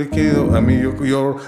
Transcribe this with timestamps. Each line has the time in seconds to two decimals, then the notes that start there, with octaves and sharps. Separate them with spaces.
0.12 F1 D#3 D#4
0.30 F2 D#3
0.49 F1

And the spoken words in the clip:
he querido, a mí yo, yo